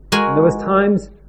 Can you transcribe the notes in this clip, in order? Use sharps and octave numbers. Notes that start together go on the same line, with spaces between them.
G#3 F#4 A#4 G#5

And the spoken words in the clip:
And there was times